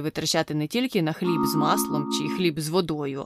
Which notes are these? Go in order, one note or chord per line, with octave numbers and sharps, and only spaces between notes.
A3 C#4 F4 A#5 D6 D#6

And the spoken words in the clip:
витрачати не тільки на хліб з маслом чи хліб з водою,